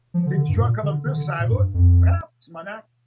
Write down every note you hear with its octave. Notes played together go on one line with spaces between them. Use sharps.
F3
D3
D3
G2
A#2
D3
D3
D3
A#2
G2
F2